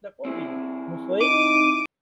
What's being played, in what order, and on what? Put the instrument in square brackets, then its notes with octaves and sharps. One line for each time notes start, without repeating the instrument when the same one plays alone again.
[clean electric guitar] C4 E4 G#4
[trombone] D#4 [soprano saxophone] D6 [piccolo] D#7